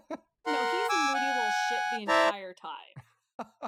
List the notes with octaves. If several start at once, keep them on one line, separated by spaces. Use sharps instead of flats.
A#4 F#5 C6
G#5 D6 E6
F#5 G#5
E4 C5 D5 E5 A5 A#5